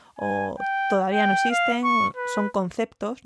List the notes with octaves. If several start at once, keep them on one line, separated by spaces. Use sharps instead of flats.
G#5
G5
G5
F5
C#6
B4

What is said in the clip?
o todavía no existen, o son conceptos,